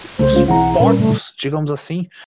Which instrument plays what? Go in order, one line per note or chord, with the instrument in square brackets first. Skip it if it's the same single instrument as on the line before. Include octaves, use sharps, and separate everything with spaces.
[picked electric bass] C2 C#3 A3 [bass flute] C5
[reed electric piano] G#3 C#4 F4
[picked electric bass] B1 E3 C4 [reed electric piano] E4 G#4 A#5 [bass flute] F#5
[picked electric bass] A#2 G3 [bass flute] C#4 [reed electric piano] A#4 B4
[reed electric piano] F#2 A2 C#3 [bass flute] A3